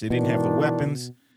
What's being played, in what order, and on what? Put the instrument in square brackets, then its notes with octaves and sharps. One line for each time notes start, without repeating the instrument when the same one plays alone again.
[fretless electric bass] B2 [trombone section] D#3 D4 [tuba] E3